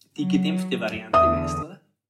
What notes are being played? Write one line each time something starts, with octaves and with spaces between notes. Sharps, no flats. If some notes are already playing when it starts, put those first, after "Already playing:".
F#3
E2 D3 E5 D#6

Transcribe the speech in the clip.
die gedämpfte Variante wählst, oder?